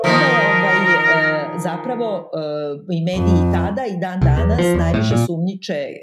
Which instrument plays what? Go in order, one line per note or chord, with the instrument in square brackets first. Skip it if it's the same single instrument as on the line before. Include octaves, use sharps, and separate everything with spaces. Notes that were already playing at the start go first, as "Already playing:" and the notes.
[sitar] D#3 F3 [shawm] A#4
[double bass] F2
[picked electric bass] C2
E2
F3
E2
A2
A#2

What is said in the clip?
onda je ovaj, e, zapravo e, i mediji tada i dan danas najviše sumnjiče